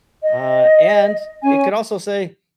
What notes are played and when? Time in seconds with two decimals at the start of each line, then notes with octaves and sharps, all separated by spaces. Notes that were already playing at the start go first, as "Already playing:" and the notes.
0.22 D#5
1.43 C#4 G#5